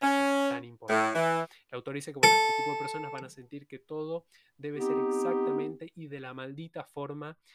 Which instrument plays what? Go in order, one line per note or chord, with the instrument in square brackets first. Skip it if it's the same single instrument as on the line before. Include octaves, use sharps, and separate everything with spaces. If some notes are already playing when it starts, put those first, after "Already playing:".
[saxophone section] C#4
A2
E3
[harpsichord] A4
[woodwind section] B3 C4 D#4 G4